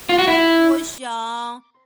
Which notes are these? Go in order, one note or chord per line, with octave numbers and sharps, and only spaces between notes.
F4
F#4
E4